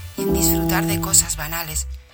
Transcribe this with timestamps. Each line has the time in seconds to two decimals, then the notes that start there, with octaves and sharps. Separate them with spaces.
0.18 G3
0.29 E3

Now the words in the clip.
y en disfrutar de cosas banales